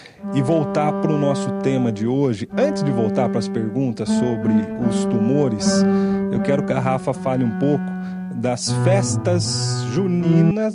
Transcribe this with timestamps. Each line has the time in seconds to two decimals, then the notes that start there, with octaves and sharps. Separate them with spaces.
0.22 G3
2.53 G3
4.06 A3
4.44 A3
4.82 G3
5.60 G3
6.36 G3
6.75 F#3
7.13 F#3
8.68 B2
9.06 A2
9.44 B2
10.21 E3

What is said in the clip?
e voltar para o nosso tema de hoje. Antes de voltar para as perguntas sobre os tumores, eu quero que a Rafa fale um pouco das festas juninas.